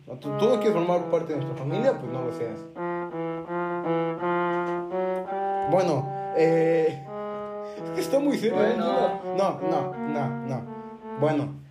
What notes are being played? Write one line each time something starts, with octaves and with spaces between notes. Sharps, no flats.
G#3
E3
E3
D#3
E3
F3
E3
F3
E3
F3
F#3
G3
G3
G#3
E3
F#3
G3
F#3
F#3
A#3
A3
A3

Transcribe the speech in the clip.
¿Tú, tú no quieres formar parte de nuestra familia? Pues no lo seas. Bueno, eh, es que está muy serio. ¿eh? Bueno. No, no, no, no. Bueno,